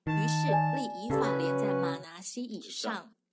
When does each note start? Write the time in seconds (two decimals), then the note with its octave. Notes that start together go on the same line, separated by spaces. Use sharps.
0.07 D#3 A5
0.48 D5 G#5
1.10 G2 C#3 A4
1.23 F#3 C#4 B4